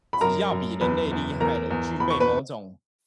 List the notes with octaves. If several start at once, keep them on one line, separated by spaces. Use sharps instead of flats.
B5
F#2 A#4 A#5
F#2
E2 B4 B5
E2
E2 A#4 A#5
E2
E2 B5
C#6
B4 B5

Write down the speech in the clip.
只要比人类厉害了，具备某种